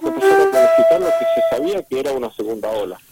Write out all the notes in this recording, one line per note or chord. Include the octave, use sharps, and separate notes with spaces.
E4
G4
E5
E5